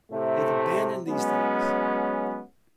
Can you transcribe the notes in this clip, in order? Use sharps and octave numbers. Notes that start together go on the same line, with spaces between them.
A2 C3 A3
F#3 G#3 B3 C#4